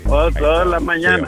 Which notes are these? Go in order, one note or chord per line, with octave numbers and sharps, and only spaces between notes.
G#1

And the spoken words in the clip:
Oh, Ahí toda está. la mañana.